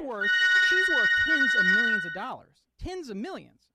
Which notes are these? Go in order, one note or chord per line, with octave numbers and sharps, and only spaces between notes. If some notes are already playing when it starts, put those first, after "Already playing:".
F#6 A#6